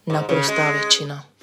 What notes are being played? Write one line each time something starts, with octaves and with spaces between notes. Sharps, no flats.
G#2
C#3
G#3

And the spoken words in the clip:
naprostá většina.